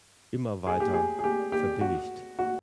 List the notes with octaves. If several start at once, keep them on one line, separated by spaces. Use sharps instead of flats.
G#4
G4
G#4
G#4
G4
G4
F#4
F#4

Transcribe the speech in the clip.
immer weiter verbilligt